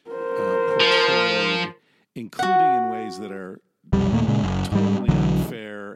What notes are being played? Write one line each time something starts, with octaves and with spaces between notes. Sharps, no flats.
A#4 C5
F3
F#4 F#5
F1 B1 F2 G3
D#2 A#2 A3 A#3
A#2 C#3 G#3
F#1 F#2
G#2 G3
B1 D3 E3 F#3